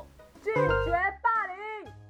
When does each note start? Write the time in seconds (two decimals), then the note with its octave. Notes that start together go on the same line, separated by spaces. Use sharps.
0.56 D3 B4 C5
0.67 G1 A#4 F6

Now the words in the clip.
拒绝霸凌！